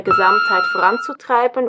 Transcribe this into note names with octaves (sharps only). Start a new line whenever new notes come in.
E6 F6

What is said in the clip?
Gesamtheit voranzutreiben